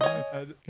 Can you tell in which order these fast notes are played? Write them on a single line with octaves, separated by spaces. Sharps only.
D#5 C#5 G#5